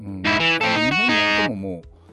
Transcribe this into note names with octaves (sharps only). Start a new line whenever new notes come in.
G#2 E4
E3
C4 A4
D#4
F#4
D#4 G#4